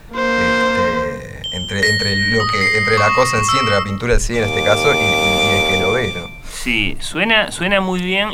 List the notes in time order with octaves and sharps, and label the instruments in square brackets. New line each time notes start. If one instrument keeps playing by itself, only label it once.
[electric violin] A#3 C5
[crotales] G7
A#6
D#6
C7
C#6
E6
[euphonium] D#2 [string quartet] D6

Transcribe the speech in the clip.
este, entre, entre, lo que, entre la cosa en sí, entre la pintura en sí en este caso, y, el que lo ve, ¿no? Sí, suena, suena muy bien.